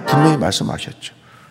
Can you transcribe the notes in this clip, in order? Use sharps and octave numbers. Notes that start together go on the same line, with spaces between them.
A3 C4 G4 A#4 D5
A#4 D5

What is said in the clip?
분명히 말씀하셨죠.